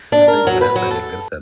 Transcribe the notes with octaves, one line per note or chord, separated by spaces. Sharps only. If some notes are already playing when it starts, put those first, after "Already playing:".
D4
A#4
F#3
B4
F#3
A4